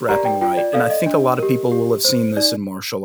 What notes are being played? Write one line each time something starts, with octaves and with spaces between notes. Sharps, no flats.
G4 A#4 D5 A#5
G5
F4 G5
D5
A4 D5 F5
D#5
D4
G4 A#4
G4
C5
D#4 D5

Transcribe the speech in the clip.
wrapping right, and I think a lot of people will have seen this in martial